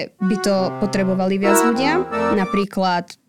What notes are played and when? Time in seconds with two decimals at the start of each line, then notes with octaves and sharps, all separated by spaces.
0.21 F#4
0.55 C3
1.44 E4 F#4 A#4 E6
1.74 E2 C4
2.12 F2 A3 A4 A#4 D5 E6
2.40 D6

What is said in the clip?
by to potrebovali viac ľudia. Napríklad